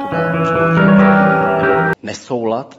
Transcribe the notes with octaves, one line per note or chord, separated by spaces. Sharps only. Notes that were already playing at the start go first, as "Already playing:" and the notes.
Already playing: C#4
E3
E3
E3
G3 A#4
C#5
E3 G4 A#4
C#4
E3
E3 G4 A#4